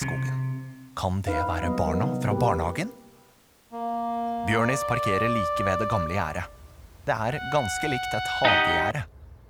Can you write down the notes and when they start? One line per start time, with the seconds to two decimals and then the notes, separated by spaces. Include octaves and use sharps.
0.01 C3
1.27 D#4 B4 F5
1.62 F#3 G3 B3 D#5
1.87 A#4
2.01 C3 D#4
2.31 A#3 G4 B4
3.72 A#3
4.60 D5
7.27 F#5
8.45 D#4 G4 D#5